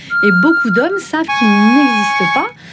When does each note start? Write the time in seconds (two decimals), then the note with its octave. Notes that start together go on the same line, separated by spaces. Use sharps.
0.10 F6
1.29 G#5 C#6 D#7
2.08 C#7